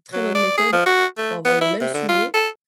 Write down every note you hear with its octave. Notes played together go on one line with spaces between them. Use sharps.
F#3
D5
G#4
F3
F#4
A3
B3
E4
C3
D3
F4
A4